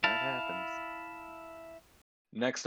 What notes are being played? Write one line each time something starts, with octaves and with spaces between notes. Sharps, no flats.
E4 F5 A5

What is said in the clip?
that happens. Next